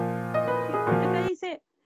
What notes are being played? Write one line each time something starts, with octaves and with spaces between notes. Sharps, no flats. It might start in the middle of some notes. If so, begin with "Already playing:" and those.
Already playing: A#2 F3
D#5
B4
G#4
A#2 F3 F#4
F#4